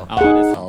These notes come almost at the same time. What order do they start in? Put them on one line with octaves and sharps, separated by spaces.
F#5 G#4 D#4